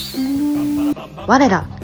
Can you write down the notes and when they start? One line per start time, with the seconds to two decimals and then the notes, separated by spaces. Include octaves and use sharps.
0.16 C4
0.28 C#4
0.39 D4